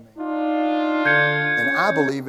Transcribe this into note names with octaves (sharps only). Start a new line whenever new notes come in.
D4 D#4 F4
D3 G6 G#6 C#7
C#4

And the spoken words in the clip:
me. And I believe